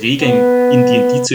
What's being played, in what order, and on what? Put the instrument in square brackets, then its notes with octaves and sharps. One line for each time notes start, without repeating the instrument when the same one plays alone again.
[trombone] B3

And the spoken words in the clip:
Regeln in D&D zu